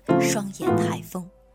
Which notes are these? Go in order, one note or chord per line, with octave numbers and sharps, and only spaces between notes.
C#3 F3 A3 C4 F4
F#4
A2 E3 G#3 B3 F4